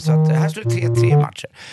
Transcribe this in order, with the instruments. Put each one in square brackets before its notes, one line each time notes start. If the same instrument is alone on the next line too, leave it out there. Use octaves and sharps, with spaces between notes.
[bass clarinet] D#3
A#2
A#2
A#2
D3